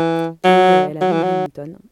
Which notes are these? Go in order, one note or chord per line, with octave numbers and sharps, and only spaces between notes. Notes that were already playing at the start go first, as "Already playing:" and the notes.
Already playing: E3
F#3
F#3
E3
F#3